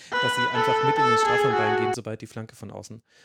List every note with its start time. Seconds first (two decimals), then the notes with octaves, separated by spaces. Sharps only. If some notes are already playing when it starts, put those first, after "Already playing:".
0.12 B4
0.55 A4
0.97 A4
1.25 G#4
1.53 F#4